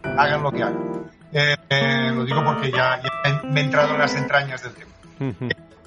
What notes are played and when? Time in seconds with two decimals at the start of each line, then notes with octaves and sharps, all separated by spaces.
0.04 G1 A2 C3 E5 F#6 D7
0.51 D#3 F3 G3 A#3 E4
1.81 A#3
2.31 A3 A#3 A#4 D5 D#5
2.73 C#5 D5 E5 A5 A#5
3.04 E5 D6
3.43 C4
3.80 G#3 B3 C4 A#4 B4